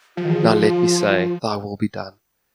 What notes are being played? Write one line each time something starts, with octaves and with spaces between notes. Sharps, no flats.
F3 F4
D#3
F3 G#4
F4
F4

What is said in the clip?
Now let me say, Thy will be done.